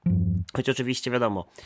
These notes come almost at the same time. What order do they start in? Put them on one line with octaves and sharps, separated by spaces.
F3 G2 E2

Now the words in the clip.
Choć oczywiście wiadomo,